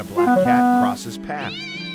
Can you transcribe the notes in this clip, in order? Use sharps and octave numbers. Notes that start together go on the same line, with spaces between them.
F4
B3
F#3
B3